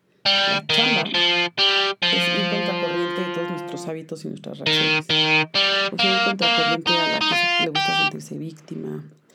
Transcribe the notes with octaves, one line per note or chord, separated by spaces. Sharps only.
G3
D#3
F3
G3
F3
D#3
D#3
G3
A#3
A#3
D#4
D#4
F4
G4